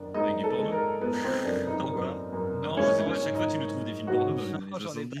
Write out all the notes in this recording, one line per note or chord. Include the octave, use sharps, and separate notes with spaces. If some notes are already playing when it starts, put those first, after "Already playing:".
Already playing: F#2 D#3 D4 D5
G#3 D#4 D#5
A4
G#3
A#4
G#3 B3 B4
C4 C5
F#2 D4 D5
D#4 D#5
F#2
F#2
G#3 C#4 C#5
C#4 C#5
G#2
D#4 D#5
G#2
G#2 F#4 F#5